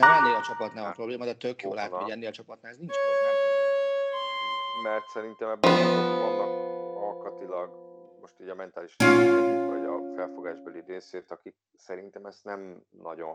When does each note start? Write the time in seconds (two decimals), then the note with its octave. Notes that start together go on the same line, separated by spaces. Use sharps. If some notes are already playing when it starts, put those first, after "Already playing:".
0.03 A#5 D6 F#6 A#6
2.91 C#5
4.13 C6
5.64 F3 B3
9.00 C#4 F4